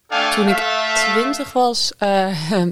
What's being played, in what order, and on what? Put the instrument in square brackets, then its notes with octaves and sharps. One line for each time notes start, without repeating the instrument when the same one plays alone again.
[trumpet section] A3 D4 A4 F5 G5 G#5
A3 E5 F5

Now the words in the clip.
toen ik twintig was, eh,